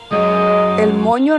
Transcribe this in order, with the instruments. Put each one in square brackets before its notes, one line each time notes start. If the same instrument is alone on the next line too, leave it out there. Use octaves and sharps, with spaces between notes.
[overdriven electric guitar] F#2 [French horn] G#3 [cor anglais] D#5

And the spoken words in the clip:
El moño